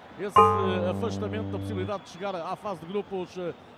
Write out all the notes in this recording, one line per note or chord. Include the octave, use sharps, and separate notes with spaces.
G2 A4 G#5 C6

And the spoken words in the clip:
esse afastamento da possibilidade de chegar à fase de grupos eh,